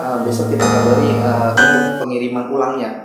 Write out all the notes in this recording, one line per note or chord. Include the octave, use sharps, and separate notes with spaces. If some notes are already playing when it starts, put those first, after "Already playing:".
A2 A#3
D#2 G#2 D#6
D3 B3 C#4 F#6 G6